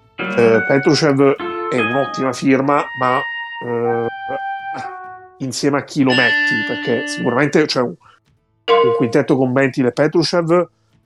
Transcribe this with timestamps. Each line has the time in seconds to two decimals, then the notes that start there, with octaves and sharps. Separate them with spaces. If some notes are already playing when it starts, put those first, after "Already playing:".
0.19 F#3 G3 A#3
0.54 F#5
1.40 F4 A4
1.78 D#5 G#5
2.65 A#5
3.86 G5
4.82 F#4
6.10 D4 A6 F7
8.68 A#4 F5 C6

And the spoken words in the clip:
eh, Petruchev è un'ottima firma, ma eh, insieme a chi lo metti? Perché sicuramente c'è un, un quintetto con Bentil e Petruchev.